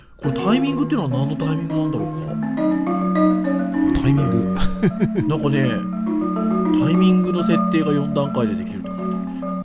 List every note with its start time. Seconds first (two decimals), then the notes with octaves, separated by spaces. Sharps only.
0.23 A#3 C4 A#4
0.38 D#3 F#4 F#5
0.53 C4 F4 F5
0.67 D#3
0.82 D#3
0.97 D#3
1.11 A3 C#4 C#5
1.26 C4
1.40 D#3 C#4 C#5
1.55 D#3
1.70 D#3 D#4 D#5
1.85 D#3
1.99 D#3 F4 F5
2.13 D#3
2.28 A3
2.43 C4
2.57 F#3 D#4 D#5
2.71 C#4
2.87 F#3 F4 F5
3.01 F#3
3.15 F#3 D#4 D#5
3.30 A#3
3.44 F#3 C#4 C#5
3.59 A#3
3.74 C#4 D#4
3.88 C#4 F4
4.02 C#4 F4
4.17 F#3 A#3 A#4
4.33 F#3
4.46 F#3
4.61 F#3
4.75 F#3
4.91 A3
5.04 A3
5.19 D#4
5.34 A3
5.49 A3 D#4 A4
5.63 F#3
5.78 F#3
5.93 A3
6.06 D#4 F4
6.21 F#3 F4
6.36 A3 A4
6.50 F#3 F#4
6.65 D#4 F4
6.80 F#3
6.94 F#3 F#4
7.09 F#3
7.24 F#3
7.38 A3
7.53 F#3
7.68 F#3
7.82 F#3
7.97 A3
8.12 F#3
8.26 A3
8.40 A3 A4
8.55 F#3
8.70 C4
8.84 F#3
8.98 F#3 A3 F#4
9.13 C4
9.27 C4
9.43 F#3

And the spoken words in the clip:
これタイミングっていうのは何のタイミングなんだろうか？タイミング？なんかね タイミングの設定が4段階でできるって書いてあるんですよ。